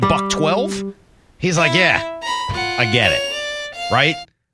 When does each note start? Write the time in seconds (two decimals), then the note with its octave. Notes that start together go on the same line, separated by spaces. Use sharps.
0.02 G3
1.55 E4 E5
2.22 A#5 B5
2.51 F4 F#5
3.02 C#5 F7
3.34 D5
3.75 F5